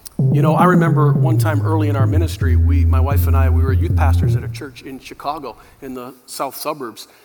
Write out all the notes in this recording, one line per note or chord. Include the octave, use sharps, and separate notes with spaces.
C3
C#3
E3
F3
E3
C#3
C3
A#2
G#2
G#2
F2
E2
F2
E2
F2
F2
E2
F2
A#2